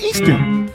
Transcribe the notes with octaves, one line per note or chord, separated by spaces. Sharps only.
G3
E3
C#3
G#3